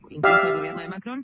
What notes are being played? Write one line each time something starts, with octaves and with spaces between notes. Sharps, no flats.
G4 D5 E5 F5